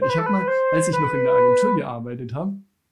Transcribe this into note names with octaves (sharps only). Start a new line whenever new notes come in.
C5
B4
A4
B4
C5
B4